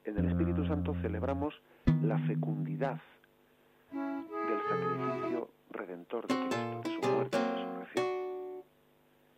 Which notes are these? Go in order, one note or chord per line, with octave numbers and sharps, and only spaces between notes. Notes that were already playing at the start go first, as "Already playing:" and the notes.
F2
D#3 E3 B3
C#4 E4
E4 G#4
C3 F3 A4
E4 F#4
C4 F#4
A#2 F4 A4
E4
B1 C3 G3 G#4
F#3 A#3 C4
D4 F#4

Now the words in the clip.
En el Espíritu Santo celebramos la fecundidad del sacrificio redentor de Cristo, de su muerte y resurrección.